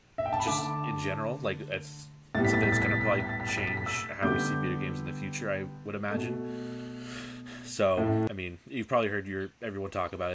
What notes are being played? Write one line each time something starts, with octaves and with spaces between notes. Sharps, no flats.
E5
G5
A5
B5
D3 A3 A5 D6
A2 G3 B3 A6
B6
A6
B6
A6
B6
A6
B6
A6
B6
A6
B6
A6
B6
A6
B6
E6 A6
D3 G3 B3 D6 G6
B2 A3
A2 A3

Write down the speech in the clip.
just in general like it's something that's going to probably change how we see video games in the future i would imagine. So i mean you've probably heard your everyone talk about it.